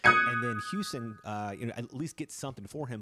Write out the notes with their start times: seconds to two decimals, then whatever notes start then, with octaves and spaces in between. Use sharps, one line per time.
0.04 D#6 F#6 G#6 C#7 D#7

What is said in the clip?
And then Houston, uh, you know, at least gets something for him.